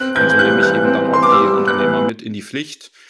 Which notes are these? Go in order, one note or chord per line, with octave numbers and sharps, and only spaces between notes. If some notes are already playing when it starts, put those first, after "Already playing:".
Already playing: C4 F#6
E3 G6
G3 F#6
E3 F#6
C4
E3
C6
D6
G3 E6
B3
F#6
E3